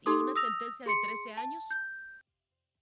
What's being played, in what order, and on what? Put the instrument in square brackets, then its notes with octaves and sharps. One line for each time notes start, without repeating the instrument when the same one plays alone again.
[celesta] D#4 G4 A4 C6 D6 D#6
D#6 E6 A#6 F7
G#4 C6 C#7
A5
G6